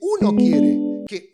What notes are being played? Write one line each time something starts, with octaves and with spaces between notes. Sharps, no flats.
G#3
B3
D4